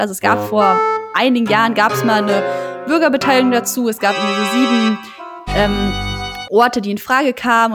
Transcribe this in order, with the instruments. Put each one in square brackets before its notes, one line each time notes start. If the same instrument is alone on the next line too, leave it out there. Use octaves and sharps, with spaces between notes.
[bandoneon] G#2
A4
[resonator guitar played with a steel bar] F2 C#3
[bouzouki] C3 G#3 G#4
[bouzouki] F#3 [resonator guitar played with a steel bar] C4 F4
[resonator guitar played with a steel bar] B2 G3 C4
[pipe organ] G4 C#5 G5 B5 D#6 E6
[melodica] E4 F4
[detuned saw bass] G1 [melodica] B3 G4 D#6 [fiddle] F#5